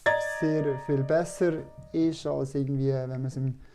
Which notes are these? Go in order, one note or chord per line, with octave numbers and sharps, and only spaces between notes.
D5 D#5 A#5 G#6 A6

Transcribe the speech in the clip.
sehr viel besser ist, als irgendwie, wenn man es im